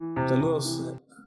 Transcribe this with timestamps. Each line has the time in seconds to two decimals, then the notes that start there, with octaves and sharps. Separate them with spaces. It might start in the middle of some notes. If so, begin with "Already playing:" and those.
Already playing: E3
0.16 C3
0.41 C3
0.65 E3